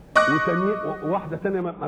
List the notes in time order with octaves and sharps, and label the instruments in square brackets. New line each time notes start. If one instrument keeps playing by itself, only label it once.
[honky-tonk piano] D#5 C#6 D6 F#6 A#6